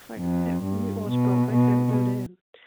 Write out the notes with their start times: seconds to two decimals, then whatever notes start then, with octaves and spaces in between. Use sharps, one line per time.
0.19 F2
0.63 G2
1.09 B2
1.53 B2